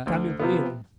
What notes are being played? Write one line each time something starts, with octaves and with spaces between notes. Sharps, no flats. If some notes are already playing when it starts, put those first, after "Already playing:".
D2
C3 F3 B3